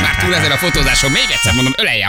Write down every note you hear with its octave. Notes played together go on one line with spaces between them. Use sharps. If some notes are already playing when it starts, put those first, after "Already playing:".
Already playing: A#3 D#4 F#4 G#4
A4
A4
A#4